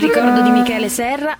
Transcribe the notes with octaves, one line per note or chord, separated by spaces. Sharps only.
D#4
A#4
D5
B3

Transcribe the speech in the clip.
ricordo di Michele Serra